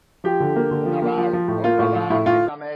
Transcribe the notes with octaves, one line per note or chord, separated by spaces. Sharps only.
F3 G4
D3
A#3
D3
F3
A#3
F3
F3
A2
A#3 F4
A2
F3
A2 E4
A2 F4